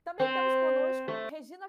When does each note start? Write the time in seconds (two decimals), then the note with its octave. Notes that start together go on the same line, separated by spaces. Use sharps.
0.20 C4
1.08 A3